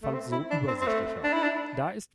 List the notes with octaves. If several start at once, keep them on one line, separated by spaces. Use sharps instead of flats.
A3
C4
E4
D4
C4
C4
A3
D4
E4
D4